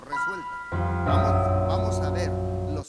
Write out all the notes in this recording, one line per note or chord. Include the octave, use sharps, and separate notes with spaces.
B5 F6
F2 G3 F4
A#1 F#2 E5 D#6